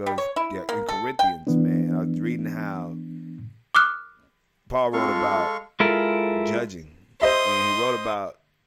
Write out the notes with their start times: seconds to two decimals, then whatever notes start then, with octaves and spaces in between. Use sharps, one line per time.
0.06 G3
0.18 C#5
0.36 E4
0.69 A#3
0.89 A4
1.19 G5
1.47 E3 B3 D4
3.75 D6 D#6 F6 F#6
4.93 G#3 C4 F4 A4 F5 C#6
5.80 G#3 E4 F4 A4 A#4
7.22 C5 D#5 E5 C6 D#6